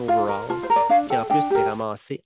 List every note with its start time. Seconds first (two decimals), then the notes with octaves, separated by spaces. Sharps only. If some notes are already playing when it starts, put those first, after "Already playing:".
0.08 F4 F5
0.28 A#4
0.50 F4 A5
0.63 C5
0.70 A#4
0.76 D5
0.89 D4 F5
1.10 A4 G5
1.30 D4 G5
1.50 G4 A#4